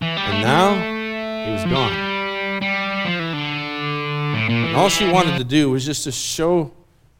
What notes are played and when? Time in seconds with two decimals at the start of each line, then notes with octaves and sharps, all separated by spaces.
0.02 E3
0.17 G3
0.32 A3
0.45 A3
1.66 F3
1.75 G3
2.61 G3
3.05 F3
3.19 E3
3.33 D3
4.34 A2
4.49 A#2
4.63 E3
4.75 D3
4.87 E3
5.14 E3
5.21 F3